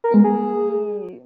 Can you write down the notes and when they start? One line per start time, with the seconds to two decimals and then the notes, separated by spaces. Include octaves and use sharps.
0.04 A#4
0.14 G#3
0.24 G#4